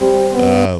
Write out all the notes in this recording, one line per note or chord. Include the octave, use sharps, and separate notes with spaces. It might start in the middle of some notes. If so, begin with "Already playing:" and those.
Already playing: G3 C4
B3